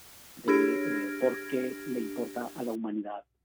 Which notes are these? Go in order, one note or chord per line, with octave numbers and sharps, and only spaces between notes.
D4 G4 F6 G#6 A#6 D7